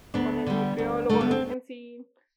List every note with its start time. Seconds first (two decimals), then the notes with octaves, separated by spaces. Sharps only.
0.14 D2 B3 D4
0.46 D3 G3
0.78 D2
1.09 D3 G3 A3
1.21 B3
1.31 C4